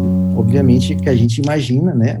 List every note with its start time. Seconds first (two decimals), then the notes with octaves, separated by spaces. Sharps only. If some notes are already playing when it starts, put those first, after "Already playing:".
Already playing: F#2
0.56 F#2